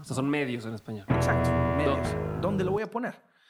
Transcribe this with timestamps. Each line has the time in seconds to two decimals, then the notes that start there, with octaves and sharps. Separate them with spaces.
1.10 F1 E2 B2 B3
2.04 G#1